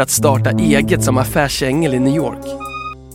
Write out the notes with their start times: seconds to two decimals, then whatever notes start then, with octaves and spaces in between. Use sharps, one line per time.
0.17 A2
1.79 C#4
2.60 D#6